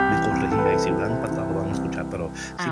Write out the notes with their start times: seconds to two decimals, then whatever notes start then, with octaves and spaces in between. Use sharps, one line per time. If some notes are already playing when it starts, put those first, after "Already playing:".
Already playing: C2 G4
0.11 E3
0.31 C2
0.51 E3 A4
0.59 B4
0.66 A4
0.71 C3
0.90 E3
1.10 C3
1.31 E3
1.50 E3
1.71 C2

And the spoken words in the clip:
me corregía y si dan patada lo van a escuchar, pero sí ah,